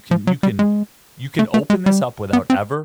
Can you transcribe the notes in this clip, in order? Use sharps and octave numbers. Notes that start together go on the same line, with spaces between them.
F3
F#3
G3
G#3
A3
A3
G#3
G3
B3
C4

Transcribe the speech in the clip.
can you can you can open this up without ever